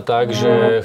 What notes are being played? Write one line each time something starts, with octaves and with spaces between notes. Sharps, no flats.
B2 G#3